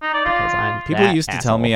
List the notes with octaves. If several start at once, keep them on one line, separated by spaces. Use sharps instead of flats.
D#4
D5
F4